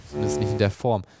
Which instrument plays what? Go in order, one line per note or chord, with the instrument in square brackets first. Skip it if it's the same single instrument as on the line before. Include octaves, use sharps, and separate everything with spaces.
[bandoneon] D2